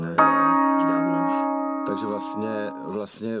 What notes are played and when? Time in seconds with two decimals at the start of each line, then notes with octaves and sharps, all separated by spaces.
0.18 C#4 D#4